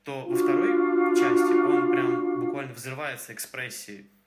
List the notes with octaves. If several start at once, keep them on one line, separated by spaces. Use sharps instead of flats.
D4 F4 F#4 F5